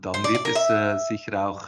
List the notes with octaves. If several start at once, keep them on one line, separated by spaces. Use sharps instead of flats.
C5
D5
D5
A#4
E5